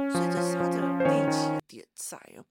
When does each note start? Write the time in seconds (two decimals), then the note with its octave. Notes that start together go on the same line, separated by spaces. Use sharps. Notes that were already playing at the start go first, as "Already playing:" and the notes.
Already playing: C#4
0.15 F3
0.37 F3
0.60 F3
0.82 C#4
1.00 C5
1.05 D#3 C#4 C#5
1.28 D#3